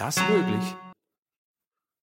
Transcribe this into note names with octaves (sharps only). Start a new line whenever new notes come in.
F#3 A#5